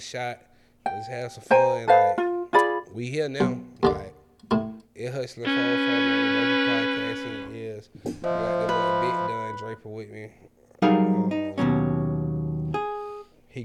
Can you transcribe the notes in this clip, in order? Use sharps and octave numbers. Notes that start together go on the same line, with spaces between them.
G5
C5 G5 G#5 A#5
A4 B4 C5 F5
F4
F4 G#4 D5 B5
B1
D#2 D3 D5
A2 E4
C#4 B4
F3 C5 D#5 E5
B4
F#3 G3 D#4 G#4 A#4 F5
D#4
D#2 B2 F#3 C#4
G#4